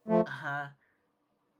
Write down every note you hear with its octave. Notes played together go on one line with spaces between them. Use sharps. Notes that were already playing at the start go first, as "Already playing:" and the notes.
F3 A3